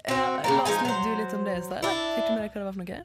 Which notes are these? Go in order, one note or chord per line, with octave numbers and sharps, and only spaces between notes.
C4 F#4
C#3 G3 A#3
F3 G#3 D#4 G#5
F#3 C5
D4 E4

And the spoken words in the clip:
Ja, oss litt, du litt om det i stad, eller? Fikk du med deg hva det var for noe?